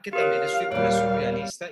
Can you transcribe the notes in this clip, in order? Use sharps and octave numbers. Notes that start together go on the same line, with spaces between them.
G4 A#4 C#5 F5
D#2 A#2 G3 C#5 F5